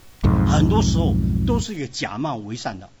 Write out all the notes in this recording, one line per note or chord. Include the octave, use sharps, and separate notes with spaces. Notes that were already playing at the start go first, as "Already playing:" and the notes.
B1 F2 G#2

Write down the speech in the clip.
很多时候都是一个假冒为善的。